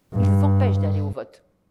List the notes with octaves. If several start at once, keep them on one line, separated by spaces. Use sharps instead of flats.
G2